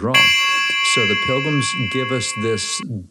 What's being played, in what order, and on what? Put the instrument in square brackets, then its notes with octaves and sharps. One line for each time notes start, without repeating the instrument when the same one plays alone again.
[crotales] C#6 G#6 C7 D7 E7 F#7